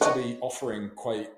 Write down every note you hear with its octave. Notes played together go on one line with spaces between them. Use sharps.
B4 C#5 D#5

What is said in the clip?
to be offering quite